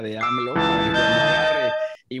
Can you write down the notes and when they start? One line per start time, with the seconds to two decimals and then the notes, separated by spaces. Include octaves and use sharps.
0.21 D6 E6 C7
0.55 C#2 E3 A5
0.94 D#5 G6